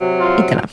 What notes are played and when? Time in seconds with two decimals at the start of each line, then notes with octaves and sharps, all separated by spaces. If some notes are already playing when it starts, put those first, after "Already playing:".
Already playing: C3 F#3
0.18 F4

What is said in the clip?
i tyle.